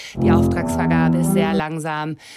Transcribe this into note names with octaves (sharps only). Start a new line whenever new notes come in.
F1
E2
G3